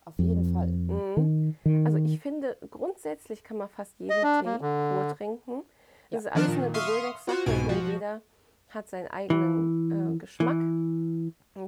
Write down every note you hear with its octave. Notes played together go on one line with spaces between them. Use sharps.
F2
D#3
D#3
D#5
D4
A#3
D3
D#3 F3 D4 F6 F#6 E7
A#2 D#3
E5 F5 C6 C#6 D#6 F6
F4 F#4 C5
C2 G#2 B2 G#5 D7
F3 F#4
E3
E3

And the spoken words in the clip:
auf jeden Fall. Mhm. Also ich finde, grundsätzlich kann man fast jeden Tee pur trinken. Das ja. ist alles eine Gewöhnungssache. Ich meine, jeder hat seinen eigenen äh, Geschmack. Und